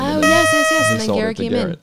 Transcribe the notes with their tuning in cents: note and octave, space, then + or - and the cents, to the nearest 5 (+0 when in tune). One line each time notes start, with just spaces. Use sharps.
D#5 +35